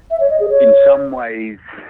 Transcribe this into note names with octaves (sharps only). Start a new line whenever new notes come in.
E5
C#5
D#5
G#4
C#5